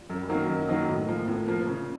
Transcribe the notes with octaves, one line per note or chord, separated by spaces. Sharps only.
F#2
D#3 F#3 A#3 D#4
F#2
D#3 F#3 A#3 D#4
A2
F3 A#3
A2
F3 A#3
C#3